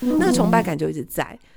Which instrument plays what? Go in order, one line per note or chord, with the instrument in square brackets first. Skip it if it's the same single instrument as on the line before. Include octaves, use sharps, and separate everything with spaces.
[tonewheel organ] B3
D#4
F#3
B3
F3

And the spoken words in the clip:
那个崇拜感就一直在。